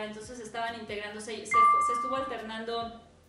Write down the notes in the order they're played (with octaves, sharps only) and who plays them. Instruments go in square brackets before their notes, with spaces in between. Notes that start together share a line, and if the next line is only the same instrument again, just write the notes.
[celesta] D6 C7